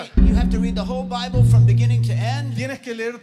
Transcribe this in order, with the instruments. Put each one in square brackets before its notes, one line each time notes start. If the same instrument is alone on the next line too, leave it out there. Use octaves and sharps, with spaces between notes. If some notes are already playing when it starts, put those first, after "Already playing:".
[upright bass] F#3 C4
A#2